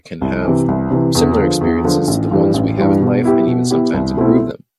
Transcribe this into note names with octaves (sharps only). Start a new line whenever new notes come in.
C2
C3 E3
C2
C3 E3
E2
D3
F3
E2
D3 F3
A1
G2 E3 G3
A1
G2 E3 G3
B2
B3 E4 G4
B2
B3 E4 G4
C2
B2 A3 C4 E4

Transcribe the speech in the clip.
can have similar experiences to the ones we have in life and even sometimes improve them.